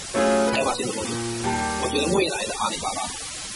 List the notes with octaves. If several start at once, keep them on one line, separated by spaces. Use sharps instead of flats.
F#3 A3 C#4 E4 F4 G#4
B4
A#2
D#2 G3 A5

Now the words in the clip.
开发新的东西。我觉得未来的阿里巴巴，